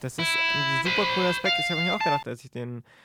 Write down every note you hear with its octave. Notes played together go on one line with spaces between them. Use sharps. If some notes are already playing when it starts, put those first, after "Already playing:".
E4
C5 B5
F5
A5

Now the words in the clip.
Das ist ein super cooler Aspekt. Ich habe mir auch gedacht, als ich den